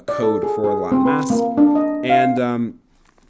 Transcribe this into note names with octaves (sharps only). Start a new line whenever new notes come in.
D5
A4
G#4
G#4
C4
B4
A#3
D4
D#5
F5